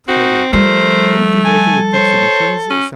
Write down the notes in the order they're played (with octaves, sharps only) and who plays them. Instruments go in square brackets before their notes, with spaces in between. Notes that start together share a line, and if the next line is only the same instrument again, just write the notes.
[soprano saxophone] C4 [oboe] D#4 [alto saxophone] F#4
[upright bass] F3 G3 [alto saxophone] A3 [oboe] A#4 [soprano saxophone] C5
[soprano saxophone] A4 [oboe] G#5
[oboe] C5 [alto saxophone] C#5
[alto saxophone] C#4